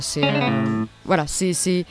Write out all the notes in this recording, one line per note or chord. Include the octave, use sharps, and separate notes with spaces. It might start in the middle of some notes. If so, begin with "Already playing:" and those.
C#4
G#3
D4
B3
A2